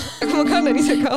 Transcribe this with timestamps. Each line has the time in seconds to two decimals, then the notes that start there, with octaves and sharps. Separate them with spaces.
0.22 D4 A4
0.45 B3
0.70 D4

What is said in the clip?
aga ma kannan ise ka.